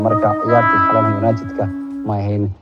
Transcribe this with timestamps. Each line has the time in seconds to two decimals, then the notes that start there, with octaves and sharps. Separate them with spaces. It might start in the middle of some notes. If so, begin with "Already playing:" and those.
Already playing: D#4
0.10 D#5
0.29 D#5
0.43 D#4
0.47 C#4 E4